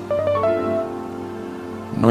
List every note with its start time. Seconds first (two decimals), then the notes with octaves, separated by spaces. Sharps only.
0.11 D5
0.19 D#5
0.27 D5
0.35 C#6
0.43 E5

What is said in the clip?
Não